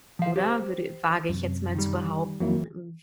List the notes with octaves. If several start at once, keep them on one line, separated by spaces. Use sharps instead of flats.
F3 F5
G4 C5
F#2 C3
D#3 G3
F2 F#3 A#3 E4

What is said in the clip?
oder? Würde, wage ich jetzt mal zu behaupten.